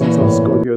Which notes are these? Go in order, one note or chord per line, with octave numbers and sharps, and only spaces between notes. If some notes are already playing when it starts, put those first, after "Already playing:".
Already playing: A#2 E3 C#5
A2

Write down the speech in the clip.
himself Scorpio.